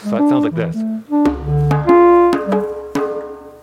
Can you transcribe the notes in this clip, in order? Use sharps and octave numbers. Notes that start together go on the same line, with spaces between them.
G#3
D4
E3
A3
D4
D3
F4
G3